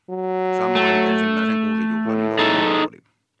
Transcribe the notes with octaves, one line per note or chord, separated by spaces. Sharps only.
F#3
A3
A2
D#4 G#4 A4